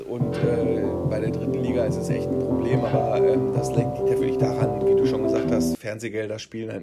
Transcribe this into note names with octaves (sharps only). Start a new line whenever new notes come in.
F1
F1
C3
F2
F1
F1
C3
F2
F1
F1
C3
F2
C2
C2
G3
C3
C2
C2
G3
C3
C2
C2
G3
C3
E4
E2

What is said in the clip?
Und äh, bei der dritten Liga ist es echt ein Problem. Aber ähm, das liegt ja wirklich daran, wie du schon gesagt hast, Fernsehgelder spielen halt